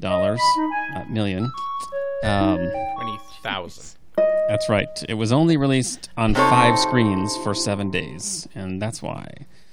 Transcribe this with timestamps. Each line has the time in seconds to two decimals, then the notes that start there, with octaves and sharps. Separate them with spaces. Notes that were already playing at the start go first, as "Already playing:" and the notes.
0.08 D#5
0.38 B5
0.57 D#4
0.71 G#5
1.39 E6
1.54 C#6
1.92 C#5
2.23 A6
2.41 D#4
2.55 C#5
2.74 G5
2.96 C#6
4.18 D#5
6.35 C3 C4 D#4 A4 C#5